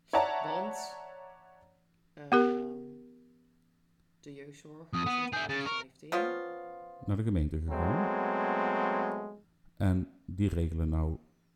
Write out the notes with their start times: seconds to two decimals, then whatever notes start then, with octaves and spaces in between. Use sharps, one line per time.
0.13 C#5 D5 E5 F#5 A5 A#5
2.32 B3 G4 A#4
4.93 F2 D#6
5.06 B3
5.33 E4 G#4 G6
5.49 C#3 A6
5.66 A#4 C#6
6.12 F3 B3 C#4 F4
7.69 F#3 G#3 A3 B3 C4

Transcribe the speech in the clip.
Want ehm, de jeugdzorg is in 2015 naar de gemeente gegaan. En die regelen nou